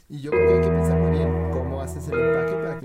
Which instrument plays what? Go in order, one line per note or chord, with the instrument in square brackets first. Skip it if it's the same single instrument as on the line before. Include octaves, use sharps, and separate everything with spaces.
[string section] E2 [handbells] F#4 A#4
[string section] E3 [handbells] A#4 F6